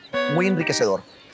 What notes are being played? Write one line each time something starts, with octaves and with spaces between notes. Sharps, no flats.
B3 C#5
D#4 G4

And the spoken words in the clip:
muy enriquecedor.